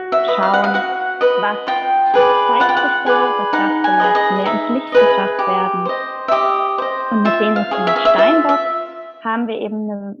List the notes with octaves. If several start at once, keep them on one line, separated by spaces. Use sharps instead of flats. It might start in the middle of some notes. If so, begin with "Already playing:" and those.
Already playing: F#4
E5
B4 D#5
F5
F#5
F5
F#4 F#5
B4 D#5
F4 G5
G#4 B4 D5
F4 F#5
G5
F#5
G#4 B4 D5
D#4 F#5
G#5
G#4 B4 D#5
D#5
D#4 E5
G#4 B4 D#5
G4
C5 D#5
E5
G4 D#5
C5 D#5
F4 E5
F5
G#4 C#5
E5
F5
E5
F4 E5
E5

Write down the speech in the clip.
schauen, was zeigt sich da, was darf vielleicht mehr ins Licht gebracht werden. Und mit Venus in Steinbock haben wir eben eine,